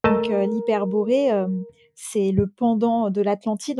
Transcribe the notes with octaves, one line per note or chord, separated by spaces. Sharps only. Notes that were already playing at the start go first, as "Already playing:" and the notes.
A3 A#4 D#5 A5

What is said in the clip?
Donc l'hyperborée, c'est le pendant de l'Atlantide.